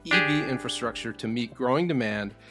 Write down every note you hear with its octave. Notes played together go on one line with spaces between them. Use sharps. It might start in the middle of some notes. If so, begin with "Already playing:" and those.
D4 G4 G#4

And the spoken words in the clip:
EV infrastructure to meet growing demand,